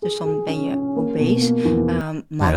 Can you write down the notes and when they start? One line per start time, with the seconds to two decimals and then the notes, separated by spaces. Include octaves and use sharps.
0.02 G#4
0.25 G#4
0.48 C#4
0.72 C#4
0.96 A#3
1.18 B2
1.42 A#3
1.65 E2